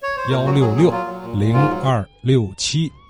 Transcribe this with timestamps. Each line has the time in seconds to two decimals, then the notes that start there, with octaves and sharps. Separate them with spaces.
0.03 C#5
0.17 C5
0.30 A#2 A#4
0.45 F#3 F#4
0.60 F#3 G#4
0.76 A#2 G#4
0.92 F#3 F4
1.06 F#3
1.22 A#2
1.38 A#2
1.53 G#2 F4
1.69 F#3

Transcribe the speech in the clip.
幺六六零二六七